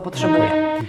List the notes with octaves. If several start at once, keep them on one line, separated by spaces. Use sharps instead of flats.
D#4